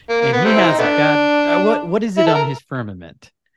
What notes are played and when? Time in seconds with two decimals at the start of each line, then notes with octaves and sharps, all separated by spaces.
0.10 A#3
0.21 A#3
0.33 B3
0.45 G3 A3 C4
0.56 E4
0.68 D#4
0.79 A3 B3 D4
2.18 E4
2.27 A4
2.35 A#4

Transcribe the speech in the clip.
and he has a god. uh, What what is it on his firmament